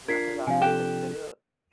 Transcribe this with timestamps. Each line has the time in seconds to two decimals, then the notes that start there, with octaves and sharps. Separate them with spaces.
0.08 D4 F4 A#4 G#6 B6 C7
0.47 C3 F3 D4 F5 G#5
0.62 G4 A4 F#6 E7